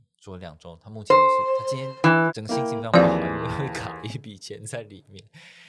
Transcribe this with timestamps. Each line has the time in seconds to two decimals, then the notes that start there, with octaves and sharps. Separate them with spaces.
1.10 C5
2.04 E3
2.49 A#3 E4 G5
2.94 D#2 E3 F3 C4 G#4 D5 F5